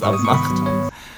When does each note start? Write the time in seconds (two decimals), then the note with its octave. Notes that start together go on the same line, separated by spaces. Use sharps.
0.03 G#2 C#6
0.13 D#6
0.19 B3
0.25 C#6
0.34 D#3 B5
0.50 B3
0.66 C#5